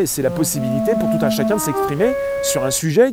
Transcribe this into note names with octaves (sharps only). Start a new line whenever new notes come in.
F3
A3
D#4
G4
C#5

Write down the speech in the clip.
et c'est la possibilité pour tout un chacun de s'exprimer sur un sujet